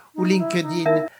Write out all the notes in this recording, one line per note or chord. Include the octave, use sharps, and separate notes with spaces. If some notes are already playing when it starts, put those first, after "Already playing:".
D#4
E4
D#4
D#4 E4 A#4 E5